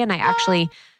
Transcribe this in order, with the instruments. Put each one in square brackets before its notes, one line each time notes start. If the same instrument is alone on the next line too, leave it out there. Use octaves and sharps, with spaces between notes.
[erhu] A#4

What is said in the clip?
And I actually